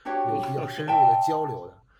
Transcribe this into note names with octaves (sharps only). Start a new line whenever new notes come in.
D4 F#4 G4 C#5
D5 E5 G5 A5